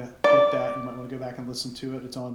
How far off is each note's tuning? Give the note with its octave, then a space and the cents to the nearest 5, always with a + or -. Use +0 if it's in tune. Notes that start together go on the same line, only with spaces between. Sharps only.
D5 -10